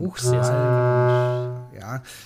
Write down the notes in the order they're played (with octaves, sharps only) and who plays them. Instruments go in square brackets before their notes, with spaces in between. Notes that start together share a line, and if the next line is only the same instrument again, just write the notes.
[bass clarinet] B2